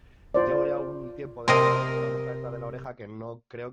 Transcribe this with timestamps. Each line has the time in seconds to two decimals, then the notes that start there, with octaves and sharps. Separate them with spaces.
0.34 F4 C5 D5
1.48 C3 A#4 D#5 G5 C6